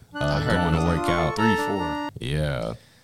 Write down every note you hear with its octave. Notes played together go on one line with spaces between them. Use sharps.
D4 F#6
A4
F#6
D4
E6
D4 D#6
F4
C#6
A4
A4 A#5
D4
D4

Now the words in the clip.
uh, going to work like out. three, four. Yeah.